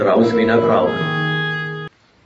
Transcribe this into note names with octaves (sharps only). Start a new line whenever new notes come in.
A#3 E4
G#4
D#3